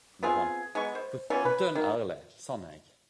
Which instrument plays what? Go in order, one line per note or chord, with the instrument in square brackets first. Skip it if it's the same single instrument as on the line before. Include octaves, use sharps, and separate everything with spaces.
[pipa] B3 C4 F4 G#4
G#3 B3 C#6
C5
E3 F3 B3 C#4
B4
D#3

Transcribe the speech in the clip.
med han. Dønn ærlig, sann jeg.